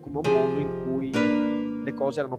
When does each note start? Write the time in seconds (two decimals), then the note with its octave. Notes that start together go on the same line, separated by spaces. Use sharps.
0.24 C3 F3 G4 G#4
1.13 A#3 D4 A#4 B4